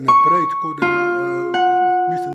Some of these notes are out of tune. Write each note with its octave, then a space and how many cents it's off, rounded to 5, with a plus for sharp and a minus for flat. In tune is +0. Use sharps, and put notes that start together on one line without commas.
C#6 +0
F4 +10
F#5 -15